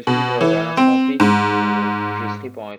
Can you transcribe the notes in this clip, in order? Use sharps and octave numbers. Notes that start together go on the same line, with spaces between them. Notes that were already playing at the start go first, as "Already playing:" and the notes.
B2
E3
C4
G#2